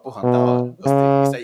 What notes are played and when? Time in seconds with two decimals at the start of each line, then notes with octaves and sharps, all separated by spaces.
0.23 B2
0.86 C#3